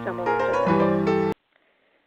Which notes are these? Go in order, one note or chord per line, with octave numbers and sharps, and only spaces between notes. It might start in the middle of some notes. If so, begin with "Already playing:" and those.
Already playing: A#2
G#4 A#4
A#4 C5
B4 C#5
G2 E3 G3 B4 C#5
C5 D5
G4 A4